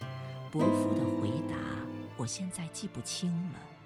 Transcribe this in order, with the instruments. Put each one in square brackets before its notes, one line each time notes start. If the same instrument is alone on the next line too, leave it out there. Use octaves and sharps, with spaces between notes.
[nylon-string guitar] C3
[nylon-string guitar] G#2 E3 E4 [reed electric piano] B3 D#4 C5